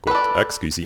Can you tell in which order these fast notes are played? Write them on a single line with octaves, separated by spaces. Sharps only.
B4 A4 D5